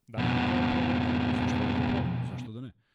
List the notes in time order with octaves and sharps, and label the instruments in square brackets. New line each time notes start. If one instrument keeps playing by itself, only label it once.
[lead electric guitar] F2 B2